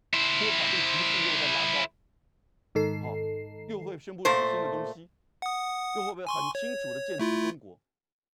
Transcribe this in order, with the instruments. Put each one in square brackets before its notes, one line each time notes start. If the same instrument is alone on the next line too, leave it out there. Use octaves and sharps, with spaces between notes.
[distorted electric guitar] E4 C5
[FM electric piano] G#2 D#3 A4 C7
[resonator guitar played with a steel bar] A#2 A3 C5
[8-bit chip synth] F#5 D#6
G#5 C6 C#6
C#5
A3 E4 F4